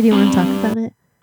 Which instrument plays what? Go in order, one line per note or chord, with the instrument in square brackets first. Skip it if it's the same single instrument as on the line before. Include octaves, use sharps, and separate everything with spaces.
[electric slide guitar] G2 G3 [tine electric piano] C4